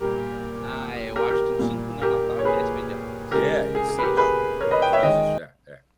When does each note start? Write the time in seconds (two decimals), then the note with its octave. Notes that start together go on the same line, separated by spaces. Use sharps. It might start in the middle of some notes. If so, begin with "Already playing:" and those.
Already playing: A#2 G3 A#3 G4 A#4
1.16 G4 A#4
1.30 G4 A#4
1.59 A#2 G3 A#3
2.02 G4 A#4
2.39 C#5
2.45 G#4 B4
3.31 C#3 G#3 G4 A#4
3.75 G#4
3.89 G#4
3.99 B4
4.03 G4 A#4
4.17 G#4 B4
4.61 A#4 C#5
4.71 B4 D#5
4.82 D#5 G5
4.93 C#5 E5
5.03 D#3 G#3 D#5 G5